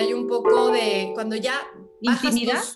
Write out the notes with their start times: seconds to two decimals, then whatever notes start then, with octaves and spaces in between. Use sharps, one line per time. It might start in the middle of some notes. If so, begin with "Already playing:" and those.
Already playing: E4 G4 C5
0.45 F#4 A4 C5 A5
0.57 G5
0.69 A5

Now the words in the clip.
hay un poco de, cuando ya... ¿Intimidad?